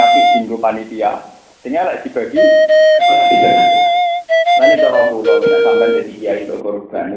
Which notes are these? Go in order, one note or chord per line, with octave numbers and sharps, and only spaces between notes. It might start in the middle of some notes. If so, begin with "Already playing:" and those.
Already playing: F5
D#5
D#5
F5
E5
F5
E5
D#5
D5
A#4
A#4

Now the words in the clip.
apik dinggo panitia. Sing elek dibagi. Lan cara kula nek sampean dadi kiai itu korban